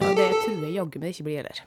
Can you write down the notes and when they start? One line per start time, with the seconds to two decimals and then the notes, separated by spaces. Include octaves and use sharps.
0.02 G4
0.17 A4
0.32 A4